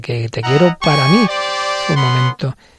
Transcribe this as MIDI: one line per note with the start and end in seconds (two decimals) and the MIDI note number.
0.44 0.70 64
0.44 0.70 75
0.44 0.70 78
0.44 0.70 82
0.83 1.25 67
0.83 1.25 74
0.83 1.25 80
0.83 1.25 85
1.28 1.96 67
1.28 1.96 72
1.28 1.96 74
1.97 2.29 59
1.97 2.29 61
1.97 2.29 78
1.97 2.29 83
1.97 2.29 84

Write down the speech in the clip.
Que te quiero para mí. Fue un momento